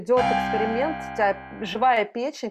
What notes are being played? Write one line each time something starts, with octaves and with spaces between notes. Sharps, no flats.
C2 F5 G5 G#5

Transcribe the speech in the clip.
идет эксперимент, у тебя живая печень,